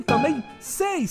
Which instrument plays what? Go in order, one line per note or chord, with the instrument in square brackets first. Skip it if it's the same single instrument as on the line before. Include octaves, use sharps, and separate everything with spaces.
[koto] G#5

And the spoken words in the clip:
também seis